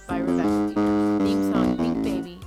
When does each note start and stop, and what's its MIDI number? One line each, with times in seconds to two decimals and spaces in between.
0.10 0.24 33
0.27 0.40 41
0.44 0.68 44
0.76 1.17 44
1.19 1.52 43
1.54 1.72 35
1.78 1.92 40
1.94 2.19 33